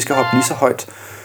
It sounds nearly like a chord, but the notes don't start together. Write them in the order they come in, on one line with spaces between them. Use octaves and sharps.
F5 A5 C6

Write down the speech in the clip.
skal hoppe lige så højt,